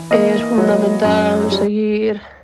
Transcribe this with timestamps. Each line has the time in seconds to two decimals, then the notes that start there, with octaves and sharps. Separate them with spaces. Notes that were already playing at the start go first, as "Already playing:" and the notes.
Already playing: E3
0.11 A#3 D#5
0.58 F#3
1.04 F#2
1.52 G3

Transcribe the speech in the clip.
Es fundamental seguir